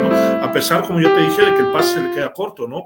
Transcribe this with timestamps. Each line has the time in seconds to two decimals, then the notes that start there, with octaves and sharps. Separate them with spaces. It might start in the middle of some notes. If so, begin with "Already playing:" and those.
Already playing: G3 A3 C4
0.11 E4
1.05 G4
1.41 G4
1.79 F4